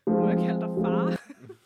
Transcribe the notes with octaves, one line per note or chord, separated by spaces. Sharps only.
F3 G#3 C4
F3 G#3 C4